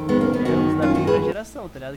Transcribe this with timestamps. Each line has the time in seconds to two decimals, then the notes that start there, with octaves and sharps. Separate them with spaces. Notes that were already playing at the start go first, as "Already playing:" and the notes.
Already playing: F2 D#3
0.09 G#3 B3
0.21 A#3 C#4
0.33 B3 D#4
0.45 F#2 D#3 D#4 F#4
0.82 C#4 F4
0.95 D#4 F#4
1.07 G#4 B4